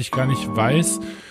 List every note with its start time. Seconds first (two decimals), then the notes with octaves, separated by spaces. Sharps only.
0.13 D#2 G3 C#6
0.55 A3 E4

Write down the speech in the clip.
ich gar nicht weiß,